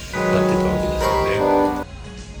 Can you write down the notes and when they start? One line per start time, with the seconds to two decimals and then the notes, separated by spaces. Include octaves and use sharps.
0.14 D#3 F#3 G#3 B4
1.01 G4 A#4 C5 B5 C#6
1.39 B3 D4